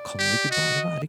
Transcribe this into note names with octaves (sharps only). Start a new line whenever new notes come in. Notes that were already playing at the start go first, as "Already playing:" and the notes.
Already playing: D5
G4
F#4 D#5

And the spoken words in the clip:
kan vi ikke bare være